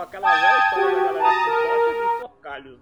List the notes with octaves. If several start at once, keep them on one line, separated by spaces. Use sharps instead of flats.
G5 A5 D#6 G#6
F#4 G4
A5 A#5 D#6
A#4